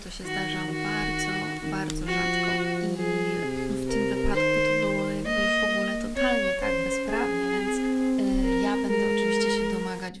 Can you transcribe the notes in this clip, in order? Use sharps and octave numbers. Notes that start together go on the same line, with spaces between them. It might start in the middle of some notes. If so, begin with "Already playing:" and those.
D#3 F#4
F#4
D#3
F3 F#4
F3 G#4
C3
A#4
D#3 C5
A#3 D#5
C4 C#5
C#4 C5
G#4
C4
A#4
G#3 A#4